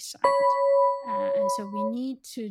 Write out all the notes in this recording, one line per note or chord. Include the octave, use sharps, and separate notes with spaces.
C#5 B5